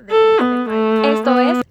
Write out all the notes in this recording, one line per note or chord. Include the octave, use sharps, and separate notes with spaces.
A4
B3
A3
B3